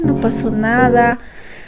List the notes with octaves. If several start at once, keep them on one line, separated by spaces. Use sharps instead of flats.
D2 C#3 F#3
D2 C#3 F#3 B4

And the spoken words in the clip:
no pasó nada.